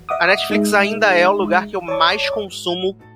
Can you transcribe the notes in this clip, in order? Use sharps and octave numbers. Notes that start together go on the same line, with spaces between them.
D#5 E5 F#5 D6 D#6
G#3 D#4 G#4 D#5 E5
C#5 D5 A5 D6